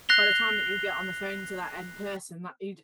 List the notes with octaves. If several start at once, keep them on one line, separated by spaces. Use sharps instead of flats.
F#6 A#6 C7 F7 G7